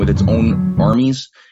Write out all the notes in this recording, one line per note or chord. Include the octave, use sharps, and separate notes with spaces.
C#2 D3
F#2 A2 G3
E2 D3 D#3
F#3
B1 D#3 G#3 A3